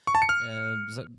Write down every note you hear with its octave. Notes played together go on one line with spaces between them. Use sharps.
C#6
A5
C#7
F6